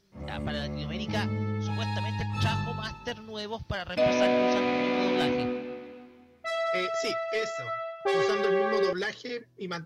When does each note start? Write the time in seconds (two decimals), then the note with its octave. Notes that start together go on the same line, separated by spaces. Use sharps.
0.14 D2
1.08 G#2 A4
1.67 G#5 A#5
2.33 G1 A5 E6
3.98 B3 D4 F#4 D#5
6.44 E5
8.05 G4 C#5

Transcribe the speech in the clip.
ah, para Latinoamérica supuestamente trajo master nuevos para reemplazar y usando el mismo doblaje. Eh, sí, eso. Usando el mismo doblaje y,